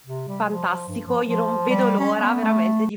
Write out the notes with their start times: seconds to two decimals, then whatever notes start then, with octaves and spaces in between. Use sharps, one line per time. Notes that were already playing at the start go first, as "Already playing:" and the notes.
0.07 C3
0.28 G3
0.46 F3
0.88 G2
1.07 F3
1.29 F3
1.70 G3
1.99 C#4
2.18 B3
2.42 A3